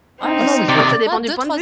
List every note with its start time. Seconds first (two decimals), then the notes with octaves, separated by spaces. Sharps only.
0.21 C4 D#4
0.69 C3 D#3 D5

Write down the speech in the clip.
Ouais, moi, Ah non, mais je me Bon, ça dépend Ouais, du deux, point de